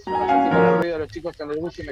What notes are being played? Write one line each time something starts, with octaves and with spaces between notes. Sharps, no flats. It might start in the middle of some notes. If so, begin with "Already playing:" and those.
F#3 A#5
G#5
F#5
C#4 F5 G#5
F3 A#4 C#5